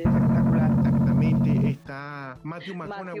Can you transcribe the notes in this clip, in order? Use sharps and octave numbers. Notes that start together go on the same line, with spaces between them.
C#3 F#3 A3 A#3